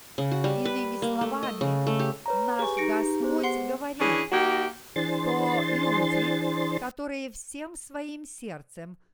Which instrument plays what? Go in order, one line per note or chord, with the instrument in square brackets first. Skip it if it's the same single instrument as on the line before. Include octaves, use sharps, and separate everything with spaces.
[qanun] C#3
F#4
G3
B4
A#3
A3
D#5
C#3
A3
G4
[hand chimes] B4 C#5 A#5
[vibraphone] G4 G#5 [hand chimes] G#4 [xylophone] B4 C#6
[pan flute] D#4 [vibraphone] G4 [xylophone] A#6 C#7 D7
[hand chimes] B3 G#4 C5
[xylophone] F#5 C6 C7
[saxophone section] E3 C#4 D4 G#4
A#3 D#4 F#4 G4
[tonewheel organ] E3 D4 G#4 C5 C6 A6